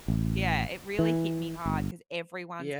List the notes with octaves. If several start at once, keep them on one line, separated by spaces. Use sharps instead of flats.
A1
E3
G1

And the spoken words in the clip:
yeah, it really hit me hard because everyone's Yeah.